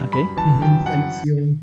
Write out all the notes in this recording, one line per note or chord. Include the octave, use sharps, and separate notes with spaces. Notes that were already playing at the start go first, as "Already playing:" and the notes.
Already playing: G2
F#2 B5
E3 A5
F#2 G5
F#2 F#5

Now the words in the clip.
Okay. Él falleció,